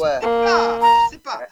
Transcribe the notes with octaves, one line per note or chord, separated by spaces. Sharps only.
A#3
A#5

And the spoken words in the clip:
ouais. Je sais pas, je sais pas.